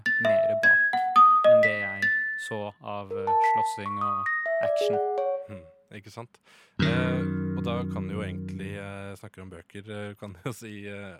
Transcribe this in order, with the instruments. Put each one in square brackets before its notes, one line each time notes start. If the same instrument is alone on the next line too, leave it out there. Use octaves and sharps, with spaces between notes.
[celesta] A6
E5
G#6
F#5
D#6
D#5
B6
A6
[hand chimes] A#4
A5
B6
C#6
D#6
A#6
E5
D5
G#4
F#5
C#5
[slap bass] F#2 D#3